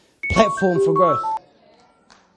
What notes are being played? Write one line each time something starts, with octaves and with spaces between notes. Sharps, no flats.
C#7
C#6
G6
G4
C#6
E6
A5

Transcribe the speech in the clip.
platform for growth.